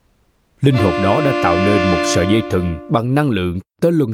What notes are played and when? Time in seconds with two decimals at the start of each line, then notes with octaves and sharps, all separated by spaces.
0.71 D4 F4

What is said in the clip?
Linh hồn đó đã tạo nên một sợi dây thừng bằng năng lượng tới luân